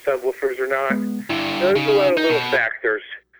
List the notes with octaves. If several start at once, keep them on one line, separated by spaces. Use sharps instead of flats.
G#3 B3
G2 D3 E4
C#3 D#4
D#4 G6
B2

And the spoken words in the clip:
subwoofers or not, you know, there's a lot of little factors